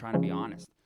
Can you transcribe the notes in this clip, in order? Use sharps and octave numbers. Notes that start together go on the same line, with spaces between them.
C#3 F3 G#3